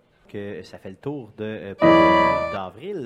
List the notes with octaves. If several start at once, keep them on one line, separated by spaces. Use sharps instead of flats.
E2 E3 F#3 E4 D5 D#5 B5